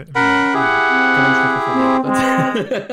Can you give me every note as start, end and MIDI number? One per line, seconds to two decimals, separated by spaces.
0.15 0.61 61
0.15 0.54 70
0.15 0.54 78
0.15 0.54 83
0.54 1.97 64
0.54 1.97 67
0.54 1.97 68
0.54 1.70 78
0.89 1.54 60
1.72 2.03 60
2.04 2.57 56
2.04 2.48 60